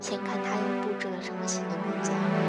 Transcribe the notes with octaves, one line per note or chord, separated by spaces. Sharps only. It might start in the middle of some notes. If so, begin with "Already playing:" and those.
Already playing: G3 B3
F#3 A3
E3 G3
F#3 A3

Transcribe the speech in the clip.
先看他又布置了什么新的工作，